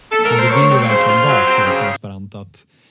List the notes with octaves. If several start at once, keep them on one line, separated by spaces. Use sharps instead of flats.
A4
A#4
C5
F#3 C#5
C4
C#3 C5
F4
F#3
C4
C#3